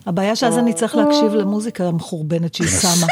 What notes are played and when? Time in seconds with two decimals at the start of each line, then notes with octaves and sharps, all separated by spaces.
0.42 E3
0.94 D4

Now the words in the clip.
הבעיה שאז אני צריך להקשיב למוזיקה המחורבנת שהיא שמה.